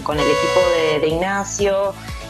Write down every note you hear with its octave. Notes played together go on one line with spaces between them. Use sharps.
B4 C#5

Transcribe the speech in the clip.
con el equipo de, de Ignacio